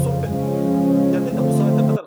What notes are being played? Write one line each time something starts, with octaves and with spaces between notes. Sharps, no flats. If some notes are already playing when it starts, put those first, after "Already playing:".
Already playing: F2 C#3 F3
C#3 F3 G#3 C#4
D3 F3 A3 C4